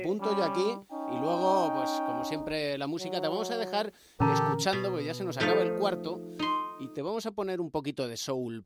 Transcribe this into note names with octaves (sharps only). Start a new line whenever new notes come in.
G3 C#4
C#4 D#4 G5
F#3
A#2 D3 E3 C#4 G4 A4 A#4 A#5
B2
F3 A3 D#4 F5
D#4 C6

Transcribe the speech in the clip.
apunto yo aquí. Y luego, pues como siempre, la música te vamos a dejar escuchando, porque ya se nos acaba el cuarto. Y te vamos a poner un poquito de soul.